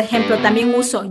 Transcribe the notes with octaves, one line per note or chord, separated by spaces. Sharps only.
D4 G4 B4
B3
B3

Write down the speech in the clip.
ejemplo, también uso,